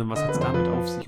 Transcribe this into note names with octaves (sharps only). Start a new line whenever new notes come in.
D3 D#5
B4
F2
C5
F3 B4
F3